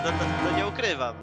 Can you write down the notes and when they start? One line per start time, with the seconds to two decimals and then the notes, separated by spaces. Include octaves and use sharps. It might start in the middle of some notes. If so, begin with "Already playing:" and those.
Already playing: F1 F5
0.08 F2 D#3
0.23 F1
0.39 F2 D#3
0.53 F5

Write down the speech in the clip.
No to, to nie ukrywam.